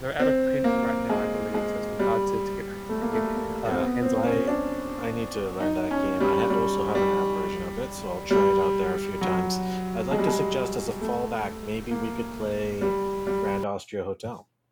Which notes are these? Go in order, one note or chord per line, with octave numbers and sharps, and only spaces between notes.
C4
A#3
G#3
G#3
G3
A3
A#3
A3
A#3
C4
B3
C4
C#4
D4
D#4
C#4
G3
G3
G3
G3
F#3
G#3
G3
G#3
A3
A#3
G3
G3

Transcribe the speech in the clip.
They're out of print right now, I believe, so it's been hard to, to get to get uh, Yeah, hands on. I I need to learn that game. I ha- also have an app version of it, so I'll try it out there a few times. I'd like to suggest as a fallback, maybe we could play Grand Austria Hotel.